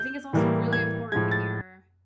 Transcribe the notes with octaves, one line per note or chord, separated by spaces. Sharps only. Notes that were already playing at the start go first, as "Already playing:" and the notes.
Already playing: G6
A2 E3 G3 A#3
G#6
A2 F3 G#3 G#6
A6